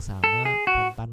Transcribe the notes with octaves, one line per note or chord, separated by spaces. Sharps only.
A4
G#4
F#4